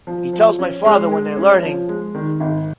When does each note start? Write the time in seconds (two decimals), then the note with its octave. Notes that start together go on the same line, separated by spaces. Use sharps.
0.07 F3
0.33 F3
0.59 C#4
0.85 G#3
1.11 G#3
1.36 C#4
1.63 F3
1.88 G#3
2.15 D#3
2.40 G#1